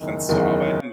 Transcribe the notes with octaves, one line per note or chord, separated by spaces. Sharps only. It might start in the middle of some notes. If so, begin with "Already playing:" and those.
Already playing: F#1 E2 D#3
F#1 E2 D#3